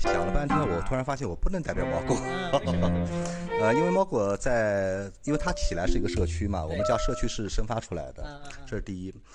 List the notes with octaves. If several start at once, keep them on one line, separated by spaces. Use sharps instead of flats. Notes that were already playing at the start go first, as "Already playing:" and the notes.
F4 G4 B4 D5 F5
G2 G5 C6 D#6 E6
C3
G4
F2
F3
A#4
D5
C4 F4
E2
D#5 E6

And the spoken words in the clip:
想了半天，我突然发现我不能代表猫果。嗯，为什么这么说？呃，因为猫果在，因为它起来是一个社区嘛，我们叫社区是生发出来的，这是第一。